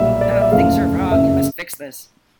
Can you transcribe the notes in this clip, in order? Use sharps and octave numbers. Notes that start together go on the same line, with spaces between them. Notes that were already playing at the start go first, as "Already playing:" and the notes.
Already playing: B1 A#2 G3 A#3 E5
D5
D5
E5
F#1 E2 C#3 F3 A3 F5
F#1 F2 C#3 E5